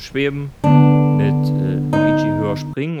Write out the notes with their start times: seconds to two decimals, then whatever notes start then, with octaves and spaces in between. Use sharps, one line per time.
0.64 D3 B3 D4
1.93 D#4